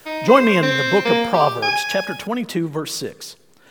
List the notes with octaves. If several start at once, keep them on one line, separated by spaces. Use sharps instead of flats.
D#4
C5
C4
A#3
G4
G#5